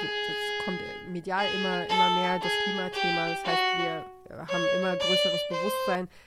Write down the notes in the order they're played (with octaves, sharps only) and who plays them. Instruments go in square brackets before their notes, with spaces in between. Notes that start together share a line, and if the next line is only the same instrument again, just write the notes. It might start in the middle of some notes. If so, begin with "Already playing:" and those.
Already playing: [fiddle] G#4
G#4
A4
G#4
G4
F#4
C#5
D5
C5